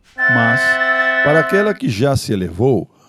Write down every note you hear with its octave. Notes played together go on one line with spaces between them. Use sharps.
C4 E5 F#5 A6